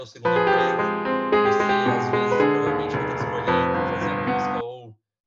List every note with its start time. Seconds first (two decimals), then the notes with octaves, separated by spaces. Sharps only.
0.25 F3 B4
0.36 G#4
0.47 G4
0.52 F3
0.58 G#4
0.79 G#3
1.05 C4
1.32 G#3 G#4
1.45 G4
1.60 G#3
1.69 G4
1.86 B2
2.13 G#3
2.31 B4
2.40 D3 G#4
2.66 D#2
2.94 F1
3.21 F1
3.47 F2 B4
3.74 G1
4.01 G1
4.27 B3